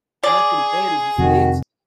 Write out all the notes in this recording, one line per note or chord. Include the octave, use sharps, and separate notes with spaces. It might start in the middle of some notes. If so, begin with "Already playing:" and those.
G#4 D5
F2 C3 D#3 F#4